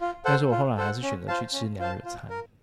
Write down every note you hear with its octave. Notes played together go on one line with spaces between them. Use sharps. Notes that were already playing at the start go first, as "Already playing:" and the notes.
F4
A4 C5 F#5
F4
A4 C5 F#5
C#4
F4 C5 F5 A5
C#4
F4 C5 F5 A5
F4
A#4